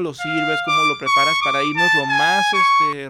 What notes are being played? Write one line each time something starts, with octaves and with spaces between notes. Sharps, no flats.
F5
D6
C#6
D6
A5
G#5
C#6